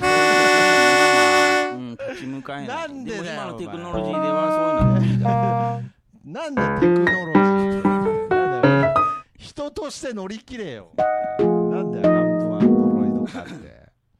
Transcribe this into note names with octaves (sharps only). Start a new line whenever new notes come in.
D4 F#4
A2 F#3
D#4
B2 G3
A#3
C#2
F3
A#6
G3
G3
A4
F#4
C#3
E5
D#6
D#5 F#5
F3 A3 F4 G#4
F3 D#4 D#5
G#3 A#3 B3 F#4